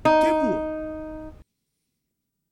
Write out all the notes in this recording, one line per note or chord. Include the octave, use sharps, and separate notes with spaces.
D#4